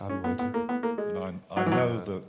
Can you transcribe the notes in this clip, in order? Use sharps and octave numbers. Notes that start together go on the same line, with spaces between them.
C#4
B3
B3
A#3
B3
A#3
G#3
F#3
E3
F#3